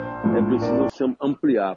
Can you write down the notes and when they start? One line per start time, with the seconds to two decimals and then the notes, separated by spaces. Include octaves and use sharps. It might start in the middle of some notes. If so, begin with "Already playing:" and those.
Already playing: A#1 C5
0.24 A2 F3
0.61 A#1 A#4 D5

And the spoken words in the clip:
é preciso se ampliar.